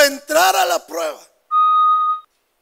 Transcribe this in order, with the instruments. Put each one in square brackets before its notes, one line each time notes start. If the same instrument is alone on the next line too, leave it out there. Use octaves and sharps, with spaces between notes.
[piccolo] D#6